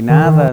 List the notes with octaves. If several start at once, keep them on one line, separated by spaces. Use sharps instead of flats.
D#3
D#3